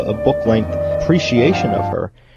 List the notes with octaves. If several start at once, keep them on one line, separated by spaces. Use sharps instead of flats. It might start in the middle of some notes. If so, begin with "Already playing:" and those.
Already playing: D2 C3 D#3 D5 G5
D5
F2 D#3 D#5
D5
D#5
D#5
G2 F3 F5 G5
F5
A5